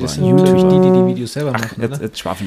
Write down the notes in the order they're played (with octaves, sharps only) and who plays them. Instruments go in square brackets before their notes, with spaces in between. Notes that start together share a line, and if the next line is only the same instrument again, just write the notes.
[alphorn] F#3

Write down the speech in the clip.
Das sind, glaube ich, YouTuber. die, die die Videos selber Ach, machen, jetzt, oder? jetzt schwafel